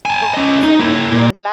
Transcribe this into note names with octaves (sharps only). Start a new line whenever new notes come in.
G#5 A5
C#4 D#5
D#4
A#3 E4
A#2